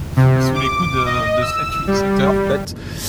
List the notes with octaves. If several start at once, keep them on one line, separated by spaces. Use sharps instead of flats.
C3
D6
D#5
E6
G3